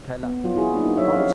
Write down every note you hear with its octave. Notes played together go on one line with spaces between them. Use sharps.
B3
F#3 F4
E4 F#4 G#4
A#3 D4 D#4 F#4
F#3 F#4 C5 C#5 E5
F3 C#4 C#5 D#5 F5